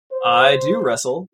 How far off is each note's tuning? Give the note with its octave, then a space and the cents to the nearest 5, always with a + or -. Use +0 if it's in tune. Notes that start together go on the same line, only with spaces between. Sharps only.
C5 -5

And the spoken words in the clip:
I do, Russell.